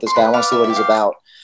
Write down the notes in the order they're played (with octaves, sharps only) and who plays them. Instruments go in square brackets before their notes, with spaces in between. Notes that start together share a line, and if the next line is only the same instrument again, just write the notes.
[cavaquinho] C6
B4 B5
D5 F5
B4 E5
E5
G4
F5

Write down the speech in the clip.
this guy. I want to see what he's about.